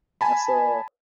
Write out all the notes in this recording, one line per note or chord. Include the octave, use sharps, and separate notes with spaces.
G#5 A5 B5